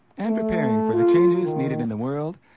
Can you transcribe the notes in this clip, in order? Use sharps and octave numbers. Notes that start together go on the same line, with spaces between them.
A3
F4
D#3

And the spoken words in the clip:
and preparing for the changes needed in the world